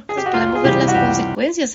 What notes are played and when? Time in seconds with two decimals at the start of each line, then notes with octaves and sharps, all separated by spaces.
0.09 G#4
0.17 G4
0.26 F#4
0.34 C#2 F4
0.55 G#4
0.64 C3 E3 G3 G4
0.88 F#4
0.95 C#2 G4